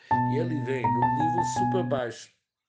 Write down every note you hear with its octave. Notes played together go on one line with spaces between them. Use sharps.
B2 A5
B2 A#5
A5
G#5
A5
B2 G#5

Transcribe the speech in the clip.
E ele vem num nível super baixo.